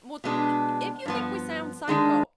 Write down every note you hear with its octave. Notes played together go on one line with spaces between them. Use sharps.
B2 G#3 B3 D4
G2 F3 B3
D#3 G#3 D4